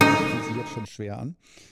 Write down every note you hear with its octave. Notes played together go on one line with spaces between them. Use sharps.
D#4